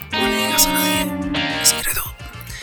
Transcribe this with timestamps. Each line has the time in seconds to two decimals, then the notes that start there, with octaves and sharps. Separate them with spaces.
0.14 A3 C4 D#4 G4
0.55 F#3 C#4 D4
1.35 D#3 A#3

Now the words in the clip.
No le digas a nadie, es secreto.